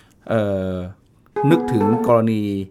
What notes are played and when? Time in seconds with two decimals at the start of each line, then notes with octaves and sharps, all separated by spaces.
1.36 G#4
1.51 B3
1.81 A4
1.93 A#3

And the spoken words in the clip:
เอ่อนึกถึงกรณี